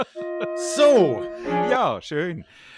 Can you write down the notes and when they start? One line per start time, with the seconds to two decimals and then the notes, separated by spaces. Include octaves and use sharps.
0.16 F4 D#5
1.45 F3 C#4 D4 G#4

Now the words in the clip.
So, Ja, schön.